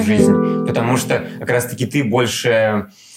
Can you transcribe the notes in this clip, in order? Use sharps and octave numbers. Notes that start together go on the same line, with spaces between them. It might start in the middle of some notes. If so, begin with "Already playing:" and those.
E3 G#3 B3 G4 A4 B4